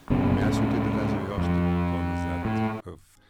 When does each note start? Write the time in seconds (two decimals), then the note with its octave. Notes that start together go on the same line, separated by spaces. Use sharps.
0.10 F#1 B2 C#4
0.41 C#2 A2 C#3
1.38 F2
2.45 A2